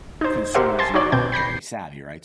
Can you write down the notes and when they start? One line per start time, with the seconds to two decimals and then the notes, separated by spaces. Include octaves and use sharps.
0.21 D#4 C5
0.54 G4 A#4 C5 E5 F#5
0.79 G#5 A5 C6
0.94 D#4 F#4 C#5 D5
1.12 B2 C4 G6
1.32 B5 G6 A#6 C7